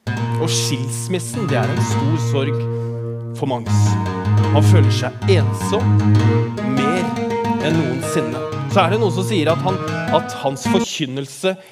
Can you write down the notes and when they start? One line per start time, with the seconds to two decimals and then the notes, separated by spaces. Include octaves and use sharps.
0.07 B2
0.17 A#2
1.34 C#3
1.48 B2
1.63 B2
1.77 A#2
1.91 A#2
3.66 G#2
3.86 F#2
4.06 F#2
4.25 G#2
4.37 A#2
4.43 G#2
4.64 G#2
4.83 B2
5.22 G#2
5.41 F#2
5.60 F#2
5.80 G#2
5.99 G#2
6.15 B2
6.19 A#2
6.57 G#3
6.77 B3
6.97 A#3
7.16 A#3
7.30 A#3
7.44 A#3
7.60 F#3
7.70 D#3
7.74 E3
8.03 D#3
8.32 D#3
8.52 C#3
8.71 A#2
9.49 C#3
9.68 D#3
9.88 E3
10.08 B3
10.65 A#3